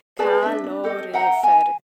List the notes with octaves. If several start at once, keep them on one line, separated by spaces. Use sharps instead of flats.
G#4 B4 D5 A5
D4 E5
D4
G4 A4 D#5
E5 F#5 G5 A#5
G#5